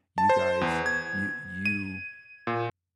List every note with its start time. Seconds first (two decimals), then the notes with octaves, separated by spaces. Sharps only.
0.18 A5
0.29 C5
0.61 E2
0.86 G#6
1.66 D#7
2.47 A#2